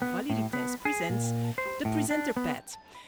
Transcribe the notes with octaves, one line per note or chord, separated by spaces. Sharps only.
B3
A2
B3
G#4
A#2
C5
A2
D4
B3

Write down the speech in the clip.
Valerie Thijs Presents, de Presenter Pad.